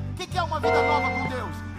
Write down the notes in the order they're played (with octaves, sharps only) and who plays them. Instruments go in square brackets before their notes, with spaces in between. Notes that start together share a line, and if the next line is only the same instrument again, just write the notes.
[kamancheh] C4 C6 [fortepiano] A#4 E5 F#5